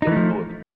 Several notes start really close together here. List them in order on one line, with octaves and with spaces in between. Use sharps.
D#4 E3 A3 F3